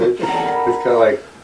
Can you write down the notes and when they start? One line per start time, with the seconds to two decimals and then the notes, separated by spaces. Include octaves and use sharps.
0.23 A#4
0.29 F#5
0.34 A4
0.40 A#4
0.45 B5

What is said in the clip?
It- It's kind of like.